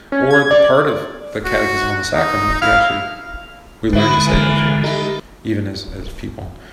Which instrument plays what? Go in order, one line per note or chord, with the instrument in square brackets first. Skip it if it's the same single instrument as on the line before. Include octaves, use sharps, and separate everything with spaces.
[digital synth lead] C#4
G#6
D5
[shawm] F#4
D#4
[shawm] E4 [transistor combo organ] F5
[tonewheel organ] D3 G#3 [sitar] B3 E4 F#4
[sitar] E3 A#3
[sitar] D#4 E4 [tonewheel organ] G4 A4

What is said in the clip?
or the part of the Catechism on the Sacrament, we actually we learn to say those words, even as, as people.